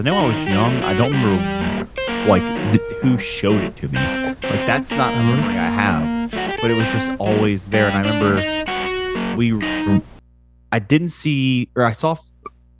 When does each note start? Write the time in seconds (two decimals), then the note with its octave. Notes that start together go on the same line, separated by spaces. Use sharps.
0.12 F#4
0.19 F#2 D#3 D#4
0.46 G4
0.51 F#3 F#4
0.67 F#3 A3
0.82 F#3 F#4
1.04 A4
1.13 C3 G3 G4
1.61 G3 A#3
1.98 C5
2.08 F#2 A#3 A#4
2.55 D#3 F#3 A#3
3.02 G2
3.50 F#3 A3
3.96 G2 C4 C5
4.44 D3 F#3 C4 C5
4.91 A#2 A#3 A#4
5.37 A3
5.85 F#2
6.33 F#3 A3 F#4
6.49 G4
6.58 A4
6.69 A#4
6.79 G2 C4 C5
7.26 F#3 A#3
7.73 G2 G3 G4
8.05 D4 D5
8.21 D3 A3
8.37 D#4 D#5
8.68 G2 F#4 F#5
9.15 F#3 A#3
9.62 F#2 D#4 D#5